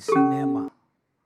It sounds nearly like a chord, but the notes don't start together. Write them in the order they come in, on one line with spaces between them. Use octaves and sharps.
A4 G4 C#4